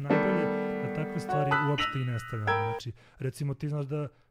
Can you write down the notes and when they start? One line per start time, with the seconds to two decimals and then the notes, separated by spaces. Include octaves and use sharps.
0.09 D#3 G3 A3 B3 A4
1.29 F#4 C#5
1.51 A5 B5 D#6 E6 F#6 B6
1.78 E6 A#6 B6 D#7 F7 F#7
2.47 A#4 G5 B5 E6 G#6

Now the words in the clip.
najbolje da takve stvari uopšte i ne stavljamo. Znači, recimo ti znaš da